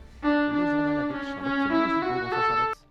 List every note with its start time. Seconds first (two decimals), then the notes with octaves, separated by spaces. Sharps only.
0.23 D4
0.53 D4
1.13 C#4
1.42 C#4
1.72 E4
2.02 F#4
2.32 A4